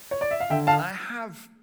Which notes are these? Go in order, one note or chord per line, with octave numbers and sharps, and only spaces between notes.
C#5
D5
E5
F5
D3 E5 G5
F5 A5